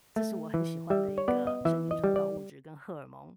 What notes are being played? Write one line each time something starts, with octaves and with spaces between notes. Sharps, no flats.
A3
E3
G3 E5
C#5
B3 D5
D#5
E3 E5
D#5
G3
D5